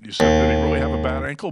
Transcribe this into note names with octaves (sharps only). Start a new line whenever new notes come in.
D#2